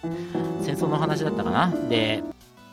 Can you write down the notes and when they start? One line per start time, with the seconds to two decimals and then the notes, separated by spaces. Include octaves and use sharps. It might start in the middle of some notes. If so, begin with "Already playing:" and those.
0.03 E3
0.13 F3
0.34 E3 F#3
0.58 F3 G3
0.81 E3 F#3
1.03 F3 G3
1.26 G#3 A#3
1.42 A#3
1.49 A3 B3
1.65 F4
1.72 D4 E4
1.89 D#4
1.95 D4 E4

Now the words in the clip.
戦争の話だったかな。で、